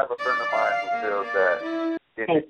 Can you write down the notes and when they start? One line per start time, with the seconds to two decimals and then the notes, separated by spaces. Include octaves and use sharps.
0.19 D5
0.52 F5
0.92 A#3
1.23 D5
1.63 E4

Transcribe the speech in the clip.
have a friend of mine who feels that if,